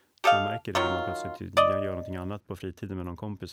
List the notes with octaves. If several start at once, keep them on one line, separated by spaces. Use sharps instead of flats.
G4 A4 D#5 F5
D#3 F#3 F4
D5 D#5